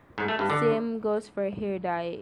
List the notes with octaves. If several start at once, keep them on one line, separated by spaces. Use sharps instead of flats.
G#2
A3
G2
D3